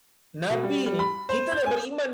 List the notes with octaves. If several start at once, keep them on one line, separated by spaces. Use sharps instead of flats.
B2
G3
G3
B5
C5
G6
G#5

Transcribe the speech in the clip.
Nabi ni, kita dah beriman